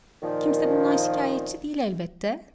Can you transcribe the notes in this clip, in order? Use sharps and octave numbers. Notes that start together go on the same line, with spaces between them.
A#2 D#3 F3